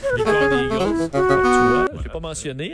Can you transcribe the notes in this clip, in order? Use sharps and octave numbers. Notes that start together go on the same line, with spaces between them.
C#5
B4
A4
A3 G#4
C#4
C#4
B3
A3
F#3
G#3 E4
E3
C#3 F#4
C#3
B3